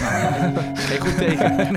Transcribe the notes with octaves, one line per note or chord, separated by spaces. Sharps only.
F#3 F5
F#5
C#3 F5
F#1
C#3
F#3
F#2
F5
F#1 F#5